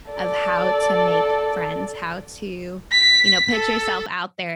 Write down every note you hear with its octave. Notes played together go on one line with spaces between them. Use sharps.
A4 D5
B6
A4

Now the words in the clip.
of how to make friends, how to, you know, put yourself out there.